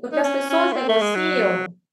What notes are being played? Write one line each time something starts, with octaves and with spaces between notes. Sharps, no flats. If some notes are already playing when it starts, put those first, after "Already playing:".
D#4
C#4
C#4
A3
C4
A3
G#3
F#3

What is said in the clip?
Porque as pessoas negociam